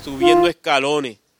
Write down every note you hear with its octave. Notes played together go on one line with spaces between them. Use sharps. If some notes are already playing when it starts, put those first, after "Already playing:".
F4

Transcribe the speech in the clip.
subiendo escalones